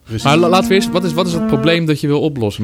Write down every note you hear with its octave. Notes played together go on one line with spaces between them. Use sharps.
A#2 A#3
A3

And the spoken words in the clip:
precies. Maar la- laten we eens, wat is, wat is het probleem dat je wil oplossen?